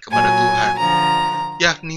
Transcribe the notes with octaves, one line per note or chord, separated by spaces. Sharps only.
A#2 F#3 G#5
D3 F3 A#5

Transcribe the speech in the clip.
kepada Tuhan, yakni